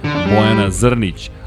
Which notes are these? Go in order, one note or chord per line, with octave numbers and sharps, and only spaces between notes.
D3
D4
G3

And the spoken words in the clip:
Bojana Zrnić,